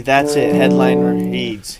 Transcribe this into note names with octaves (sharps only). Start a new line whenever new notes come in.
D3
F#3